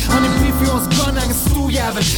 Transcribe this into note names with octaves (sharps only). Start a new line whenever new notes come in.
B1 C4 D6 F#6 B6